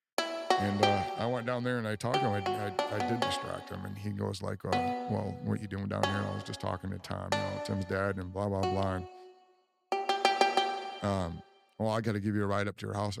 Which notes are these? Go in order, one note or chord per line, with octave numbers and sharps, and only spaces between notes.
E4
F#4
G4
G4
F#4
D4
B3
C#4
B3
C#4
D4
F#4
G4
G4
G4
G4
G4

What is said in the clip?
And uh, I went down there and I talked to him. I, I, I did distract him, and he goes like, uh, "Well, what you doing down here?" I was just talking to Tom, you know, Tim's dad, and blah blah blah. And, um, well, I got to give you a ride up to your house.